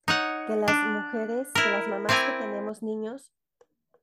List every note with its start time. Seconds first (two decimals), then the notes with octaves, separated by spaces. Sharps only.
0.08 D#4 C#5 F#5
0.68 D4
1.55 E4 A#4
2.09 C4 E4 D5 G#5 A#5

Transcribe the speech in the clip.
que las mujeres, que las mamás que tenemos niños,